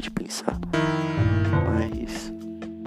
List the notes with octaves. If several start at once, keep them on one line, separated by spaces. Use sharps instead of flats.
D#3 E4
G2 A#2
F2 B2 D3